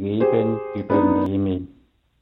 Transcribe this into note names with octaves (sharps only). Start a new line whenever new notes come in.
G4 G#4 C5
B3 D4 D#4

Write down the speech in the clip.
Leben übernehme.